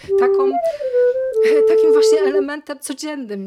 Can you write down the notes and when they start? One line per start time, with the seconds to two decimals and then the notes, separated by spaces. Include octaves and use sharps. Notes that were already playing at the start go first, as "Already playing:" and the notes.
0.08 G4
0.52 F5
0.62 E5
0.72 D5
0.82 C5
0.92 B4
1.13 C5
1.33 A4
2.18 G4
2.33 G4